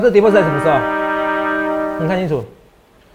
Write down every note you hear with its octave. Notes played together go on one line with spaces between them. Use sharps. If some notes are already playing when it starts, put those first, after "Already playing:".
G3 D#4